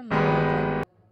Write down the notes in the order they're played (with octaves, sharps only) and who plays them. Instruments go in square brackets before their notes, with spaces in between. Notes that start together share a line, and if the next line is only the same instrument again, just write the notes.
[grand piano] G#1 G2 D#3 G#3 B3